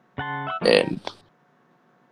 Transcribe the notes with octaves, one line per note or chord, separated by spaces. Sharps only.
C#3 F#5 A5 C6
E5 F#5 C6 E6
F3 G#3 A#3
G5 A#5